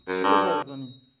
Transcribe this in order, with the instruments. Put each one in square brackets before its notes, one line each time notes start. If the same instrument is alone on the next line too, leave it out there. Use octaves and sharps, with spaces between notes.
[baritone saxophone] F#2
G2